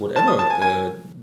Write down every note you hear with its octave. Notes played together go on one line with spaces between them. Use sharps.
A5
D#6
A5
G#5
G#5